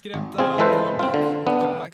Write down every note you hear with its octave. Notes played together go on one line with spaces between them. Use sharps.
G#1
C4 F4 G#4
E3 G#3 A4 B4 C5
C4 F4
D3
B3 D4